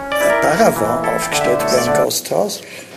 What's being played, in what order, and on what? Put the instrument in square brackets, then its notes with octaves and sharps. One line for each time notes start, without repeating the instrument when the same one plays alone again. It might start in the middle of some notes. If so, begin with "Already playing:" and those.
Already playing: [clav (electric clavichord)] C#4
D5
E4
A#4
A#3
E3
E4 A4
G5
D3
E5
A3 C#5
D5
D3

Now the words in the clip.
Paravent aufgestellt bei einem Gasthaus.